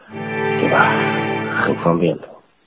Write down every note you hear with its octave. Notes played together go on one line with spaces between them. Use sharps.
A2 D3 E3 G4 A4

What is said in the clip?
对吧？很方便的。